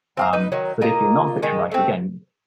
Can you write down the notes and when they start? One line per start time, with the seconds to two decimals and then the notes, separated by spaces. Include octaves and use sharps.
0.17 C4 F5 A#5
0.33 D#4 B4
0.52 D#3 F#3
0.81 A#3 F4 D#5 A#5
1.43 D#3 G#3
1.72 A3 C4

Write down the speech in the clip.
Um, but if you're a non-fiction writer, again,